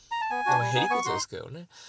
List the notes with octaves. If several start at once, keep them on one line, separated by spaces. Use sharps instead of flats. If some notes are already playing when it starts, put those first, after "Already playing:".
A#5
A5
B3 G#5
D4 F#4
G3
B3 D#4
B3 C#6
D#4 F#4 C6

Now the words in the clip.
でも、へりくつですけどね。